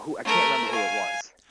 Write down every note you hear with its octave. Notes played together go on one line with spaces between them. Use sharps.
A3 A#4
F5 G#5